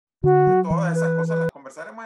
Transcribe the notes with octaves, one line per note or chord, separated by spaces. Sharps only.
D3 F#4
F#3
E3
B4
B4